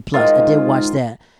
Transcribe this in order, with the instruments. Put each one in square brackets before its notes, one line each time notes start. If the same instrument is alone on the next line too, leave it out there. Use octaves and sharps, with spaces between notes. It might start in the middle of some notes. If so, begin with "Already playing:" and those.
[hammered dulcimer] G#2 D#3 F4